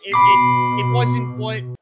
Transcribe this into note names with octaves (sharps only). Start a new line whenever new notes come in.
B2 B5 D6 C7